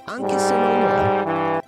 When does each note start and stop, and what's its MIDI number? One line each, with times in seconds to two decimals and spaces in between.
0.19 1.21 44
0.19 1.21 55
1.24 1.58 43
1.24 1.58 52